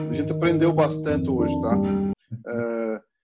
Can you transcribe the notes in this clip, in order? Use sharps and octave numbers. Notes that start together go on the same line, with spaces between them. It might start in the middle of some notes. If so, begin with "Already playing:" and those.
Already playing: D#3
D#3
D#3
D#3
F2
D4
G3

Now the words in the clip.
A gente aprendeu bastante hoje, tá? Uh,